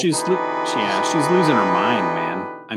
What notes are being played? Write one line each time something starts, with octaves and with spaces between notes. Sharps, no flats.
B2 D3 E3 D#4 G4 B4